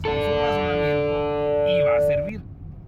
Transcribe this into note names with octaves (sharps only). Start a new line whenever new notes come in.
D4 A4